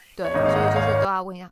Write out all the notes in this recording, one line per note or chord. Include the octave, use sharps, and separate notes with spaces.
C#5
G#1 G#2 D#3 A#3 D#4 D#5
F5
D#5 F#5
C#5 F5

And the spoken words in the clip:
对，所以就是都要问一下。